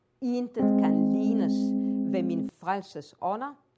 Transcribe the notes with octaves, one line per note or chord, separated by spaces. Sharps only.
G#3 C4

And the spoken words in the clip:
intet kan lignes ved min frelses ånder,